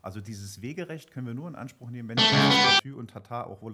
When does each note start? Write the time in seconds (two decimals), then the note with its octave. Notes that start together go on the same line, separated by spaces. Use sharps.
2.18 A3
2.32 C#2
2.50 B3
2.64 G4